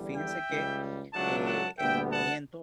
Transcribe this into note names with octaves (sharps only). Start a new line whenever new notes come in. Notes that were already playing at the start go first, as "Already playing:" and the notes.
Already playing: E2 D3 G3
E5 G5
C#2 C#3 G3
C#2 C#3 F#3 A3 D4 F#5 A5
F#5 A5
D2 D3 G3 B3 E5 G5
F#5 A5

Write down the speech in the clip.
fíjense que eh, el movimiento